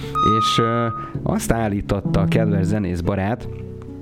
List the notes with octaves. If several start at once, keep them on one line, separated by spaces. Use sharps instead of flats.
D#6
D2
E3